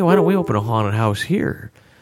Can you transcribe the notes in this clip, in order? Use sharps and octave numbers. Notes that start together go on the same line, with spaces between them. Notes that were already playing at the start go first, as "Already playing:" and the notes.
E4 G4 G#4 D5